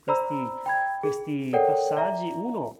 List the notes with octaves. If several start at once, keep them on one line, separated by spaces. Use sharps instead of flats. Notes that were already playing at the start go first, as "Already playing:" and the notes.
C5 D5 A#5 B5 E6
G5 B5 G#6
G#4
A4 A#4 C#5 D5 F#5 G5
D5 E5 A#5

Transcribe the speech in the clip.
questi, questi, passaggi uno